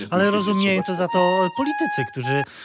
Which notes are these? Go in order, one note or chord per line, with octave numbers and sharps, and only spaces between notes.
C6
G#5
A#5
A#5
G#5
G#5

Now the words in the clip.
Ale rozumieją to za to politycy, którzy